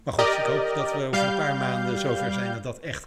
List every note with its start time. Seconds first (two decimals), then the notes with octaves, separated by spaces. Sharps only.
0.19 G4 A#4 D5 D#5
1.13 G3 F5 G6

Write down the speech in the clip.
Maar goed, ik hoop dat we over een paar maanden zover zijn dat dat echt